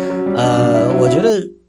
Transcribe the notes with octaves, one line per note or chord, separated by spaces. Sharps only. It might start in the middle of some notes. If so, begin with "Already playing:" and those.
Already playing: F#3 C#4
F#3
G3
D4
B2
E4
F#3
E4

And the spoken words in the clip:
呃，我觉得